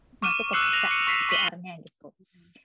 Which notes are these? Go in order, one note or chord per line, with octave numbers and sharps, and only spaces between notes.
C#6 D6 F6 D#7 E7
D6 E6 F#6 C7 C#7 F#7
A#6 F7
C#7 D#7
C#6 B6 C7
C#6 B6 D#7 F#7 G7